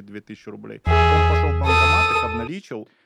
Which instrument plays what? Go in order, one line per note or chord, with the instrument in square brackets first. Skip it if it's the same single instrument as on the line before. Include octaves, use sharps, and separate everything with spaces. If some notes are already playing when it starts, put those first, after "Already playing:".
[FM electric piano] E2 [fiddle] G#4 E5
[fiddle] A4 D#6